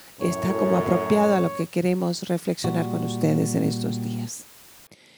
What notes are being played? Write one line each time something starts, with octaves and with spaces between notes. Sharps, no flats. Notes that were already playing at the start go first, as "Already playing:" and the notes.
F#2 A2 C#5
A#2 G3 F#4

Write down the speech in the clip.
está como apropiado a lo que queremos reflexionar con ustedes en estos días.